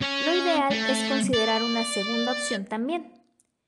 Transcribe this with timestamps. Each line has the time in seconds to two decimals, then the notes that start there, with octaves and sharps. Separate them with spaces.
0.01 C#4
0.70 A3
1.34 D5